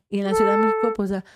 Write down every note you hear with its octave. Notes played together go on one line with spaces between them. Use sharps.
G4
A4